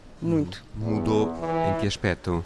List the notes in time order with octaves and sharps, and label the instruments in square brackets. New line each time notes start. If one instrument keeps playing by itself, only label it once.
[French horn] E2
E3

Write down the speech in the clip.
muito. Mudou em que aspecto?